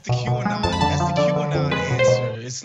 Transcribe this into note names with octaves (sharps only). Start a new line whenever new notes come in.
B2
B2
G#3
F2 A5
B5
D3 A5
F3
D3 D5
D3
F2
G#3 B4
B2
C5
B2